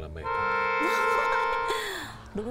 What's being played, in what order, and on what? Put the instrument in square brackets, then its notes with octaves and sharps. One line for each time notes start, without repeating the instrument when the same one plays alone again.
[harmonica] A4 A#4 C5